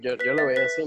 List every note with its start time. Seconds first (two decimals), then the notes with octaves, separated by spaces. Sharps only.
0.19 B4 B6
0.38 E5 A6
0.56 B4 B6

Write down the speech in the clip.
yo, yo lo veo así,